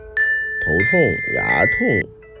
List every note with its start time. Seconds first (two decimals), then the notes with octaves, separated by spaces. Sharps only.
0.17 A6
0.80 C7
1.50 B6